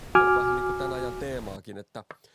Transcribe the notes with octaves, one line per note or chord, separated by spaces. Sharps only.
F#4 G#5 D6 F6